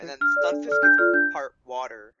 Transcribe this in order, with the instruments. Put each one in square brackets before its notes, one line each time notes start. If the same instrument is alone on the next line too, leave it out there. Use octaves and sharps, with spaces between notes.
[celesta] D4 F6
A4 D5
D4
A4 D5 F6
D4 G6
F4 A4 D5 F6
D4 G6